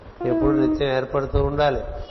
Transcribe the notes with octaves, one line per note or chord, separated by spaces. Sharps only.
F4
E4
D#4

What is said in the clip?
ఎప్పుడు నిత్యం ఏర్పడుతూ ఉండాలి.